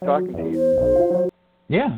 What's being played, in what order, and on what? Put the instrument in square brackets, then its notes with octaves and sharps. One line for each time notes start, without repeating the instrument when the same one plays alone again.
[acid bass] F#3
E2
[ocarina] C5
[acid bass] B1
F4
F#3